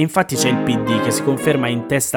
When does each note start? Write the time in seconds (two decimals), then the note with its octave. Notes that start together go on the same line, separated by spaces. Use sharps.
0.33 D#3 G#3 C4 D#4
0.86 D#3 G#3 C#4 F4 C5
1.38 G3 B3 E4 C#5